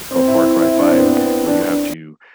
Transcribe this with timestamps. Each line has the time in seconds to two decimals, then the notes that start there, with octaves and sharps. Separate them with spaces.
0.11 C4
0.27 E4
0.61 E4
0.78 D4
0.87 C4
0.97 B3
1.06 C4
1.46 D4